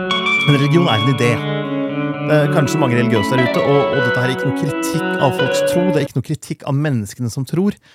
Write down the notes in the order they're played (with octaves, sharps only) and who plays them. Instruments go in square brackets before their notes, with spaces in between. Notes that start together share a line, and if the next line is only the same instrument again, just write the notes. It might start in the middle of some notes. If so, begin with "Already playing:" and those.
Already playing: [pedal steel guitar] F#3
A3 C#6
D6
C#3 C#6
C#3
D3 C#6
D3
G#3
C#4
D3
D3
F#3
E4
A3
C#4 B5
E5
F#3 D5
C#5
E4
F#3 B4
F#3
C#4
E4
F#3
F#3
B4
D3 C#5
D4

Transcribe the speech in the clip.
En religion er en idé. Det er kanskje mange religiøse der ute, og, og dette her er ikke noe kritikk av folks tro, det er ikke noe kritikk av menneskene som tror,